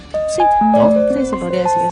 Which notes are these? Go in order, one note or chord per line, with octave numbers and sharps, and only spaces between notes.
D#5
G#5
A3
D5
C5
C4
C6
C5
A5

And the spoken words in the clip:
Sí, ¿no? sí, se podría decir que sí.